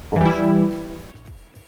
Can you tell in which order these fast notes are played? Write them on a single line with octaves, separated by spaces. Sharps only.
E3 G3 E4